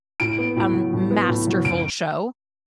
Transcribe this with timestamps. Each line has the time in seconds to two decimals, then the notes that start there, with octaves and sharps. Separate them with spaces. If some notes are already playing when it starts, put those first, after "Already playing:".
0.20 A2 D7
0.38 B3
0.56 A2
0.74 F#3
0.93 A2
1.11 B3
1.29 A2
1.47 F#3
1.65 F#2 D7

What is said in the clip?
a masterful show